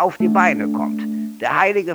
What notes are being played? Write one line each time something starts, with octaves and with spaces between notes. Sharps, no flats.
A3 D4